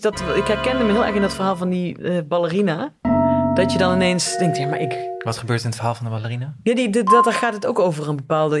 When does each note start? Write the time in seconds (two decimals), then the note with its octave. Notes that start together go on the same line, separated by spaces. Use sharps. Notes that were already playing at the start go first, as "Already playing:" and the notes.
0.13 F#1 C#2 F3 B4 E5 B5
3.05 F#1 B3 D4 E5 A#5
4.25 F#4 A#4 F5
7.07 C6